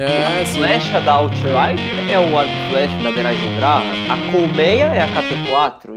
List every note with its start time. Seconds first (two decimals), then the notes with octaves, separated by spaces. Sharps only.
0.08 D#3
0.23 A#3
0.39 F2
0.54 D#4
0.70 D#3
0.85 G#3
1.01 G#2
1.16 G#2
1.31 C#3
1.47 F3
1.62 F#2
1.77 A#3
1.93 F#3
2.08 A#3
2.24 C3
2.39 F4
2.54 C3
2.69 F#3
2.85 F2
3.00 A#3
3.16 F3
3.31 G#3
3.46 G#2
3.61 D#4
3.76 G#3
3.92 D#4
4.07 F3
4.22 F3
4.38 D#3
4.54 F#3
4.69 F#2
4.84 F#2
5.00 G#3
5.15 C#4
5.30 D#3
5.45 G#4